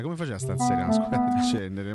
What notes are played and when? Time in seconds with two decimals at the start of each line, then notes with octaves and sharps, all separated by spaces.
0.38 C3
0.59 B3
0.86 A3
1.07 B3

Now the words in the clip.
come faceva a stare in serie una squadra del genere?